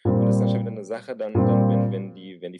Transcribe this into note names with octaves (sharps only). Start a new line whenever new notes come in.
A#2 G3 C4
A#2 G3 C4 F4